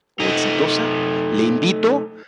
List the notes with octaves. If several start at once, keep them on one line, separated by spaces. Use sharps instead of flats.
A3 D#4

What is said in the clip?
o exitosa, le invito